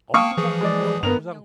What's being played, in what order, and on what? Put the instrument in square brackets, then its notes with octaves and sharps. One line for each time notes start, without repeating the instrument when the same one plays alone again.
[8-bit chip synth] A#3 G5 A5 [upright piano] F5 C#6 D#6
[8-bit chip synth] E3 F3 G#4
[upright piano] G#3 D5
[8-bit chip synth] G2 [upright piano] B3 A#4 F7